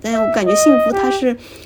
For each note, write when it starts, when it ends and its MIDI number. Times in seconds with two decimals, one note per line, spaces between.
0.13 0.35 76
0.46 0.89 75
0.92 1.18 67